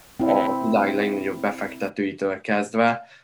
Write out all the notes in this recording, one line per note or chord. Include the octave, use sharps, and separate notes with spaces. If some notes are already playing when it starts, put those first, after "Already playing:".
C4 E4